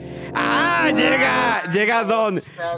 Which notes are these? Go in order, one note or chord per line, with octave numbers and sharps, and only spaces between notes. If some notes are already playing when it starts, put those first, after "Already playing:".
Already playing: D2 C3 F3
A#3 D4
C4 D#4
A3 C4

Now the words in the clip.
¡Ah! Llega, ah, llega Don.